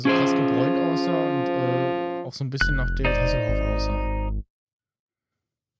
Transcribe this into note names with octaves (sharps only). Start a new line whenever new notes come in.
F3 C#4 G#4 C5
F1 F#6
D#4 C5 D5
G#1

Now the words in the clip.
so krass gebräunt aussah und äh, auch so ein bisschen nach David Hasselhoff aussah.